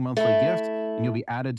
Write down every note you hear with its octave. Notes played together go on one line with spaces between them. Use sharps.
A3 E4